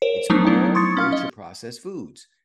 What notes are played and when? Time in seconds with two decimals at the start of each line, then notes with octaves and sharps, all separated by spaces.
0.02 A#4 C5 C#5
0.30 F3 F#3 A3 B3 D4 D#4
0.47 F#3 B3 E4
0.75 C6 C#6 D#6 G#6 A6 C#7
0.97 C#4 F5 F6
1.12 D#5